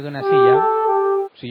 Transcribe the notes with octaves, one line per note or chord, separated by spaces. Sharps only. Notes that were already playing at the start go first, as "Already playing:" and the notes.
G4
A4
G4